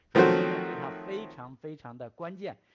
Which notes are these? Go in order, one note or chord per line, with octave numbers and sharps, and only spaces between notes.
D#3 F3 F#3 A3 C4 F#4